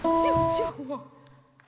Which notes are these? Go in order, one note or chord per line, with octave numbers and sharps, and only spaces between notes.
E4